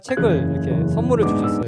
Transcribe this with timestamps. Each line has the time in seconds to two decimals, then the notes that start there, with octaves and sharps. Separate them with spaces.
0.09 G#6
0.17 F#1 E2 C#3 F#6
0.70 F#1 E2 C#3
1.22 G#2 G#3 B3 D4 D6
1.44 E6